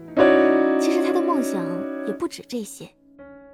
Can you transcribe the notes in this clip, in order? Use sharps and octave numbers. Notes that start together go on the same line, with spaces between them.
C#4 D#4 E4 F#4 C#5 D5